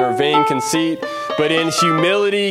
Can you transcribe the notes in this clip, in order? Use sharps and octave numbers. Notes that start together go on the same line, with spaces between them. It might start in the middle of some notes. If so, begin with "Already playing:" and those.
Already playing: F#4
A4
C5
D5
C#5 D#5
D#5 F5
D5 E5
C5